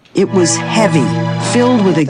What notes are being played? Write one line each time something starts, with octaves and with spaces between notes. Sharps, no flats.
A#2 E3 D5 G#5 B5